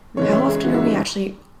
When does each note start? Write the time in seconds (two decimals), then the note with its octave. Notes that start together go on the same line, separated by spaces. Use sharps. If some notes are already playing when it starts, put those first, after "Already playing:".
0.17 C#3 E3 G#3 C#5
0.32 E5
0.48 G#4
0.64 C#3 E3 G#3 F#4
0.74 E4
0.85 D#4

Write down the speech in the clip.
Mm-hmm. How often are we actually